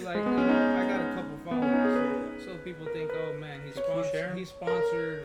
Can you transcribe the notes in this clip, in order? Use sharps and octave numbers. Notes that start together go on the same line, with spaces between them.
G#3
B3
C#4
D#4
B3
C#4
D#4
G#4
B4
A#4
B4
C#5
A#4